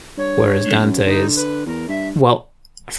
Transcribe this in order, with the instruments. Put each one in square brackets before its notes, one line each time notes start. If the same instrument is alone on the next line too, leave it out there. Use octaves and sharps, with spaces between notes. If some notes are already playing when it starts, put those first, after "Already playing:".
[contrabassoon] G2 [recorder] C#5
[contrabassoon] F#2
[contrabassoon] D3 [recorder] D#4
[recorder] B4
[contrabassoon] E2 [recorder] A#4
[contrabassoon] G2 [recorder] E5